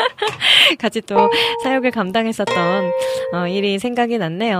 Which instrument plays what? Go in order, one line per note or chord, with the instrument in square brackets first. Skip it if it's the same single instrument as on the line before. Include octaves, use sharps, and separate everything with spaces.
[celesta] A#4 [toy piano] A5 A#5
[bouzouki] A#4 C5